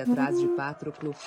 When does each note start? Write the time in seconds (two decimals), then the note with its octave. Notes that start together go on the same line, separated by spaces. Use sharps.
0.06 B3
0.17 C4
0.29 F4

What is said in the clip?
atrás de Patroclo